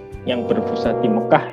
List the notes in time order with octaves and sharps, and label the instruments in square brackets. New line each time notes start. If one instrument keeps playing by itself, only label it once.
[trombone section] C#2 B2 F#3 A#3